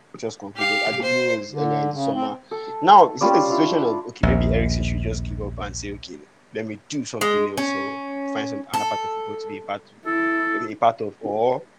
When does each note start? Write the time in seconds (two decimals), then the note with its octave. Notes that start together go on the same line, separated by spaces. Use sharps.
0.56 G4 F5
1.02 C5
1.52 D3
1.92 C#3
2.13 C4
2.51 A4
3.21 G3 C#4 F4 D5
3.50 D4 E4 F4 F5
4.23 A#1 D#2
7.21 G#3
7.57 C#4
8.74 A4
10.06 E4 A4